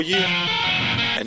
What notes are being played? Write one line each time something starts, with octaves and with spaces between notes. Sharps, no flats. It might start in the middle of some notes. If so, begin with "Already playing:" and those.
F3 F#5
F3
A4 A#4
E2 F#4
F#2 A#2
A#3 C#4